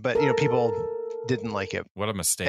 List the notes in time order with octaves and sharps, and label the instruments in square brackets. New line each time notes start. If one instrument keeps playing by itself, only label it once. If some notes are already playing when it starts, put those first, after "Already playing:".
[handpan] A4 A#4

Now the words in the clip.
But you know, people didn't like it, What a mistake.